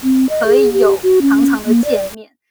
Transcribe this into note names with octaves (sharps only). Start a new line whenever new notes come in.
C4
D#5
G#4
G4
F#4
C#4
A#3
D5